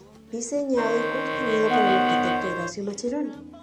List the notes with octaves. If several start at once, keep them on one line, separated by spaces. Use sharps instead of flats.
D#3 C5 C#5
B3 F#5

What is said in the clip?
diseñado y construido por el arquitecto Horacio Macheroni